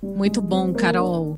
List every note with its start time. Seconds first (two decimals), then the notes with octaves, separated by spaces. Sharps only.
0.02 G3
0.25 G#3
0.51 C4
0.75 A#3
0.98 D4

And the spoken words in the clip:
Muito bom, Carol.